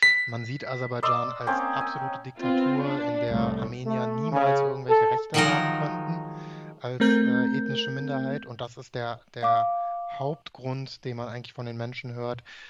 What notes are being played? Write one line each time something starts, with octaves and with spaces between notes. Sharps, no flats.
B6
D5 D#5 C6 E6
A#3 C4 C#4 C#5
G#5
B3 C4 F4
D4
C2 A2 A3
A3
C#3
A4
D#3 F3 F#3 G#3 D#4 A#4
A3 C4 A#4 G6
F5 D6